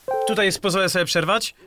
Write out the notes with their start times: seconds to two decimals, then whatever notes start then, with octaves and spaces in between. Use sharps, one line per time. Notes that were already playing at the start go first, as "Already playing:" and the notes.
0.08 C5
0.11 G5
0.14 A4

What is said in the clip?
tutaj jest, pozwolę sobie przerwać.